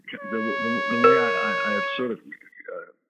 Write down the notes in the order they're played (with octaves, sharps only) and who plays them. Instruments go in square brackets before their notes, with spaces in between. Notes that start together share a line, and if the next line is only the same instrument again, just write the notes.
[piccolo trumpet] C#5
[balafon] A#4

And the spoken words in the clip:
the, the way I, I, I've sort of uh,